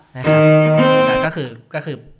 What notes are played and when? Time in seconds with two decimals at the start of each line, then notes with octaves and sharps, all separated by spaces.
0.24 D#3
0.78 C4